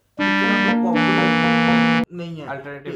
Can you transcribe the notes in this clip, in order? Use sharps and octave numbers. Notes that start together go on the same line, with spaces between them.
G3 D4
A#3
A#3
E3 D4
A#3
A#3
A#3